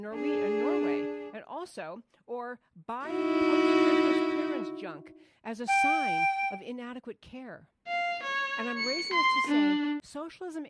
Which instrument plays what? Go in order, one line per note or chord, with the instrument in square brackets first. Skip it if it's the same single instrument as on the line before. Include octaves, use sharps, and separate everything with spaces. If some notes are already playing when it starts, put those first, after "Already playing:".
[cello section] D4 G#4
[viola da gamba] D#4 E4 F#4
[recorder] G5
[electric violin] F5
C#5
C#7
C6
D4